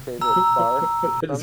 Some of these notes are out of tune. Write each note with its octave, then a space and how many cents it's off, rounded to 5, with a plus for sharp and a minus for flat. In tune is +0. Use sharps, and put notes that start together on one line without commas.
A#5 +0 E6 +0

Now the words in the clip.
favorite bar. It's